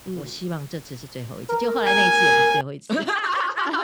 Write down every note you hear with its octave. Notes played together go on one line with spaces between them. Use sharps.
A#4
G#5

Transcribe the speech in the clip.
我希望这次是最后一次。就后来那一次也不是最后一次。”